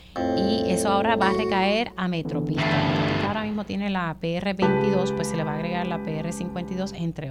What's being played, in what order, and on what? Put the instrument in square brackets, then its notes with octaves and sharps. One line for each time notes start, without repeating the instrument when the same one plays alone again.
[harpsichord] F2 [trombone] A2
[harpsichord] F#4
[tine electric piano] D3 E3 B3
[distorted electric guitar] G2 A3
[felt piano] C#2 G#3 G4 B4 A5